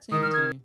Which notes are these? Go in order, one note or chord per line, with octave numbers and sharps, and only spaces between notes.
D#3 D#6
F6
G#6